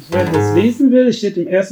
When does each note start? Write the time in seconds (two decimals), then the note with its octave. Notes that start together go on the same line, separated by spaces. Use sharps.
0.12 G2
0.19 D3
0.27 E2
0.34 G#2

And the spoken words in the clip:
Wer das lesen will, steht im 1.